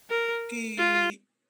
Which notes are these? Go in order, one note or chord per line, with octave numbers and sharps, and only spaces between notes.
A#4
F4